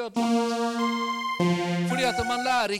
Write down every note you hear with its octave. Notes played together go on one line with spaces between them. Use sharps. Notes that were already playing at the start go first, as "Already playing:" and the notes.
A#3
C6
F3
F#5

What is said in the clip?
ødelagt. Fordi at man lærer